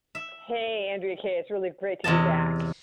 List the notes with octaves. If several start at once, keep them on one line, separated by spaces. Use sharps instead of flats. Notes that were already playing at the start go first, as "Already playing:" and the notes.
E5
E2 C3 D#5 A5